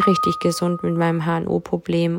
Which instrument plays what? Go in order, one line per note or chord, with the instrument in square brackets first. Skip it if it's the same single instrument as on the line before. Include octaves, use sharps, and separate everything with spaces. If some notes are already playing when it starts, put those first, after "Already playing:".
[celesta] D#6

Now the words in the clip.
richtig gesund mit meinem HNO-Problem